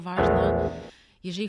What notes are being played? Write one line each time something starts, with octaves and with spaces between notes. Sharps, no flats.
A#1 E2 G#3 A3 B3 F5